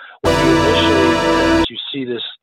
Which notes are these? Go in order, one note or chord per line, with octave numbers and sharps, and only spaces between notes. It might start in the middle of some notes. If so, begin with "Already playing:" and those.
G1 F2 E4 B4 D5 A#5